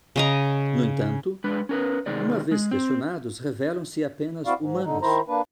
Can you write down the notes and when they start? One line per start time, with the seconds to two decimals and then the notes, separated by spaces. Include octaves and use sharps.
0.16 C#3 D#5 A#5
1.44 G#3 D4 B4
1.69 C#4 A#4 B4
2.06 C3 D#3 G#3 D5
2.51 G#3
2.71 C4
4.46 C4 E4 F#4 D5 F5
4.59 G#2
4.85 D3 D#4
5.02 D#3 E4 C5 A#5
5.28 A#3 D4 B4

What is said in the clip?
No entanto, uma vez questionados, revelam-se apenas humanos,